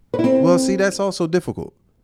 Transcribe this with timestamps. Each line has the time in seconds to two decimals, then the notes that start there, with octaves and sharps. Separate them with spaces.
0.14 B4
0.19 E4
0.24 C4